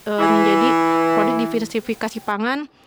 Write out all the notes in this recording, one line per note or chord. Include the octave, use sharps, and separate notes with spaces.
E3 E4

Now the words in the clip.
uh, menjadi produk diversifikasi pangan